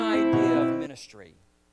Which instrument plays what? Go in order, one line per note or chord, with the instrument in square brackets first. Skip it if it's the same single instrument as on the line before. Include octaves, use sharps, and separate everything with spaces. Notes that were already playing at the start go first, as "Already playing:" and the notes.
Already playing: [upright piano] A3 [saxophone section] E4
[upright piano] C4
B2
C4